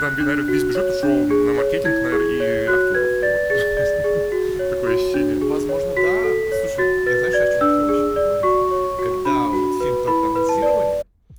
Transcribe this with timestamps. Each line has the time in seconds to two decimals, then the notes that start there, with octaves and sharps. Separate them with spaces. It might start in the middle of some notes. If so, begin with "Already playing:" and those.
Already playing: F#6
0.20 D4
0.48 F#4
0.75 C#5
1.03 D4
1.31 G#4
1.58 C#5
1.85 E4 G#6
2.12 G#4
2.40 C#5
2.67 F#4 F#6
2.94 B4 G#6
3.22 D5 A6
3.50 G#4 A6
3.77 D5
4.04 G#4
4.32 F#4
4.59 C#5
4.87 F#4
5.14 D4
5.41 G#4
5.69 C#5
5.97 F#4 B6
6.24 A4
6.52 C#5
6.78 F#4 A6
7.06 B4 A6
7.33 D5 G#6
7.61 D4 E6
7.89 G#4
8.16 D5
8.43 F#4 C#6
8.71 C#5
8.98 F#4
9.25 D4 B5
9.53 F#4
9.80 B4
10.07 E4 B5
10.35 B4
10.49 A5
10.62 D5